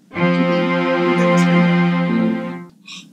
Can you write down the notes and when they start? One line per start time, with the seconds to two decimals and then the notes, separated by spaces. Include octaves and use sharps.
0.15 F3 C4